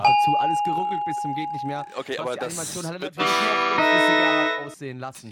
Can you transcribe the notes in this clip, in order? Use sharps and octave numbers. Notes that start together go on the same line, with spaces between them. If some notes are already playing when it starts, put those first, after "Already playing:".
G#5 F7
E3 G3 B3
D#4 A4 B4 E5 A#6